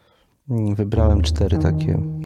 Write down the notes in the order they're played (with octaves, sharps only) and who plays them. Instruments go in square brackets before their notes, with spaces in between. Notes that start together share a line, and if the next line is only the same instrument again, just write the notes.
[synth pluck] D#2
F2
D#3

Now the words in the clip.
Mm, wybrałem cztery takie